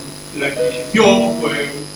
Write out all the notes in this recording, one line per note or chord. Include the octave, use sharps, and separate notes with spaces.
B4 D#5
E3 A#3 E5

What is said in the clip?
Inquisición fue